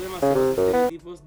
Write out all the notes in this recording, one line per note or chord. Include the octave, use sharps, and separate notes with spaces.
C#3
C3
F#2
B3